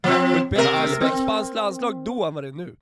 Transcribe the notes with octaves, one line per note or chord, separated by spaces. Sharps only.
F3 C4
C3 A#4
C4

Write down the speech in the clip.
när, det var ett bättre Albeck, spanskt landslag då än vad det är nu.